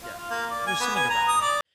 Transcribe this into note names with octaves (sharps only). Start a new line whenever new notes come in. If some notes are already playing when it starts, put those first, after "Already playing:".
F4
F4
A#3
D5
G#5
B3
G#5
A#5
D#6
D5